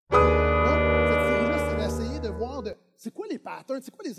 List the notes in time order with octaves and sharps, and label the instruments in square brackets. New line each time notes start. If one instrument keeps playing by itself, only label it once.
[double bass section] D#2 [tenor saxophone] D4 [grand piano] G#4 B4 D#6